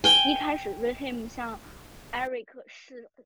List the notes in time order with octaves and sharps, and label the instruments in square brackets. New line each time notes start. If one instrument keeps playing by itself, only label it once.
[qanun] G5 G#5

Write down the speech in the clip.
一开始 Rahim 向 Eric 示